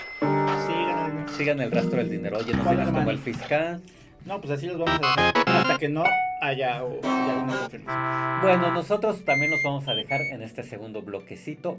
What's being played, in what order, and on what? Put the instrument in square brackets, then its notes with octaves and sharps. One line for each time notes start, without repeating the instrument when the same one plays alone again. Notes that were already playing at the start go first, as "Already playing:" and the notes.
[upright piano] D3 G3 [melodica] C#4 D#4 A#4
[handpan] E3 F3 G3 B3 A#4 D#5
[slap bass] C2
[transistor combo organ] D#2 E4 G4 A#5
F#5 C6 C#6 D#6 E6
F2 C4 G#4 D#5 G#5
A#3 B3 E4 G#4 B4 C#5
C3 F#3 G#3 F4 E6
C4 F6
[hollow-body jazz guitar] F#5
[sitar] F#3 D#4 E4 [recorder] C4
[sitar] F#3 G3 C5
[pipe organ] C3 E4
[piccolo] C7
G7
C#7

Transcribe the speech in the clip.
Sigan el dinero. Sigan el rastro del dinero. Oye, dejas the como el fiscal. No, pues así los vamos a dejar hasta que no haya o, ya una confirmación. Bueno, nosotros también los vamos a dejar en este segundo bloquecito.